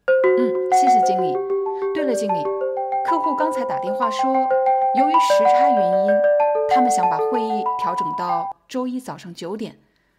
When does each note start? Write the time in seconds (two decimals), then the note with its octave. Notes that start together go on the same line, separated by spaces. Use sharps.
0.08 C5
0.24 F#4
0.40 F#4
0.55 F#4
0.72 F#5
0.87 F#5
1.03 C5
1.19 F#4
1.35 G4
1.50 G4
1.66 A5
1.82 G4
1.98 D5
2.14 D5
2.29 A5
2.45 G4
2.61 C5
2.77 G5
2.92 G5
3.08 B5
3.24 B5
3.40 C5
3.56 C5
3.71 G5
3.87 C5
4.02 C6
4.19 G5
4.34 G5
4.51 C5
4.66 G5
4.82 G5
4.97 G5
5.14 B5
5.30 D5
5.45 F#5
5.61 F#5
5.77 D5
5.93 D5
6.08 D5
6.24 D5
6.40 A5
6.55 A4
6.71 F#5
6.87 F#5
7.03 A5
7.19 A4
7.34 A5
7.50 F#5
7.66 B5
7.82 B5
7.98 B5
8.13 B5
8.29 G5